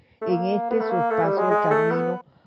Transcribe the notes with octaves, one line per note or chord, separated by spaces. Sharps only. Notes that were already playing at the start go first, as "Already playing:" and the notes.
A3
A#3
B3
A3
A#3
A3
G3
G#3
G#3
A3
B3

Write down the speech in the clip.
en este su espacio, el camino